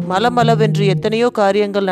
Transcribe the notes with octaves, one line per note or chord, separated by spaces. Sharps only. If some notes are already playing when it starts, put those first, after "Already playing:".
Already playing: F3
D#3